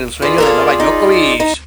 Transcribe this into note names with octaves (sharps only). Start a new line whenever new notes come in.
E3 F4 G#4 D5
A#3 A4 A#4
D#4
D#4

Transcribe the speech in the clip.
el sueño de Nova Djokovic.